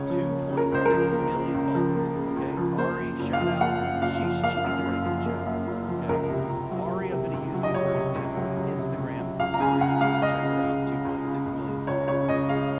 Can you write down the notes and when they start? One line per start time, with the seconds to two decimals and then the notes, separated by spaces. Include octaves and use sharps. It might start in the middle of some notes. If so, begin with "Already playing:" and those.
Already playing: C#2 C#3 C#5
0.10 F3
0.30 A#3
0.51 C#3
0.57 A#4
0.72 C#2 C5
0.86 A#4
0.92 F3
1.12 A#3
1.34 C#3
1.54 C#2
1.75 F3
1.95 A#3
2.16 C#3
2.36 C#2
2.57 F3
2.78 A#3 C5
2.99 F#2
3.20 F#1
3.33 F5
3.40 F3
3.61 A#3 F#5
3.81 F#2
4.02 F#1 F5
4.23 F3
4.43 A#3 F5
4.64 F#2
4.85 F#1
5.06 F3
5.26 A#3
5.46 F#2
5.67 F#1
5.88 F3
6.09 C#2 A#4
6.30 C3
6.50 C#2
6.71 F#3
6.92 C#2
7.12 C3
7.33 C#2
7.54 F#3
7.63 D#5
7.74 C#2 C#5
7.94 C3
8.15 C#2
8.36 F#3
8.57 C#2
8.78 C3
8.98 C#2
9.19 F#3
9.39 C#2 F5
9.54 A#5
9.60 C#3 G#5
9.80 C#2 F#5
10.01 G#3 F5
10.22 C#2 D#5
10.42 C#3
10.63 C#2
10.84 G#3
11.05 C#2
11.25 C#3
11.46 C#2
11.67 G#3
11.87 C#2 C#5
12.08 C#3 C#5
12.29 C#2 D#5
12.49 G#3 F5